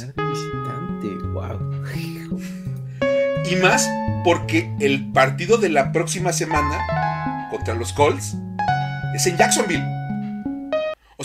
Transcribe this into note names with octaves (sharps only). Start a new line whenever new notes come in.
D#3 G#4
C3
F#3
F#2
C#3
E3
F#3
C3
C4 C#5
D#3
A3 A5
G#2
A2
G#3
C#3
G#3
D#3
D#3
A5
E2 C6
A5
E5
D#3 F#5
G#5
C4
F#2
G#2
F#3
G#5
C#3 F#5
C#3
G#3 F#5
C#3
G#3
C#4
D#5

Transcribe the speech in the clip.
ganar de visitante, wow. Y más porque el partido de la próxima semana contra los Colts es en Jacksonville. O